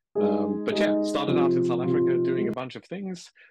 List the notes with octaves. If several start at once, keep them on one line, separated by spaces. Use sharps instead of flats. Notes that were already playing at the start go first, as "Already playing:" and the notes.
G#3 D#4 G#4
G#3 D#4 G#4
C3 F3 C4 F4
C3 F3 C4 F4
G#3